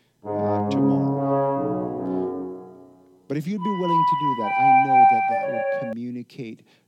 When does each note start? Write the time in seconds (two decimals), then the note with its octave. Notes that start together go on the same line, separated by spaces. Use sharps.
0.25 G#2
0.69 C#3
1.13 C#3
1.56 B1
1.95 F#2
3.60 B5
4.41 G5
5.29 D5
5.41 C#5